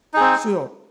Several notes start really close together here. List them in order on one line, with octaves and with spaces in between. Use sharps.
D#4 G#4 C4